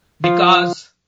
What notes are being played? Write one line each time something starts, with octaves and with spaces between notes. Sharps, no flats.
F3 F4